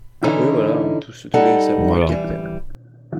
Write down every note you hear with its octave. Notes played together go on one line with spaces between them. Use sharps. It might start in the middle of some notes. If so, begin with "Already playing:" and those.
D3 E3 C#4 D#4 E4
G3 D#4 A4 F#5
E3 G3